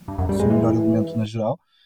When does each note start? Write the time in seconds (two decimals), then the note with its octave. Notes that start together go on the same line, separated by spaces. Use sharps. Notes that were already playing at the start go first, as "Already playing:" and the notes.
0.08 G2
0.18 F#2
0.29 G3
0.40 G#3
0.50 E3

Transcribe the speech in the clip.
o seu melhor elemento na geral.